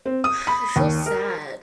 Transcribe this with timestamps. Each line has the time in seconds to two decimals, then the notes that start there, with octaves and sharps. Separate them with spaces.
0.06 C4
0.24 D#6
0.47 B5
0.76 D#2
1.06 A#4